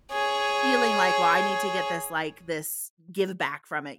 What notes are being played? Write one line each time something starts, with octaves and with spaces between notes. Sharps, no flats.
G#4 C#5